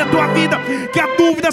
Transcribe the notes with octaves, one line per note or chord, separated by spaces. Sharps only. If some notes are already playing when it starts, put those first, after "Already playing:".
Already playing: D3 G3 C4 B4 B5
C5 C6